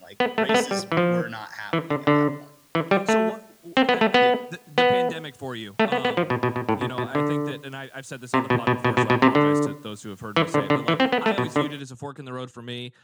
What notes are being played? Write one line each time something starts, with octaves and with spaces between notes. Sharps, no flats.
B3
A3
A3
B3
G3
E3
F3
E3
D3
D3
E3
G3
A3
C4
B3
A3
B3
B3
A3
B3
B3
F3
B2
B2
B2
A2
B2
B2
D3
C3
B2
B2
B2
B2
B2
C3
D3
E3
D3
D3
E3
C4
B3
A3
B2
D3